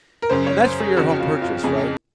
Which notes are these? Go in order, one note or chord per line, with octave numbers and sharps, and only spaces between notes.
A#4
F#2 C#3 C5
C#5
C5
G#4
F2 C#3 F#4
F4
F4
F2 C#3 G#4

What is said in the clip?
And that's for your home purchase, right?